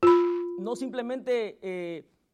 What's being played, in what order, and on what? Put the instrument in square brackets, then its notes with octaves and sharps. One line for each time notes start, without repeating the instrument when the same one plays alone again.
[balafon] F4 B5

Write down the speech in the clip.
no simplemente eh,